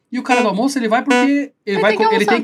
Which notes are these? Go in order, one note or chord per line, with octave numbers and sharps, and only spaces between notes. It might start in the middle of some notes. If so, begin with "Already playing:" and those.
B3
B3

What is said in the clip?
E o cara do almoço, ele vai porque ele, Ele vai tem ele tem que